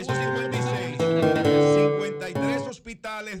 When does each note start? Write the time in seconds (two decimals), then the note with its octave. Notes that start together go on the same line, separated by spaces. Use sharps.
0.09 C3
0.54 B2
0.99 E3
1.22 D#3
1.36 D#3
1.45 D3
2.35 C#3